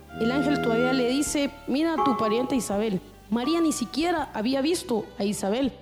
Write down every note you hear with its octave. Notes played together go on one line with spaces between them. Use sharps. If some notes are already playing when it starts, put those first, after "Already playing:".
E2 F5
F#4 G#4 G#5 C#6 E6
D6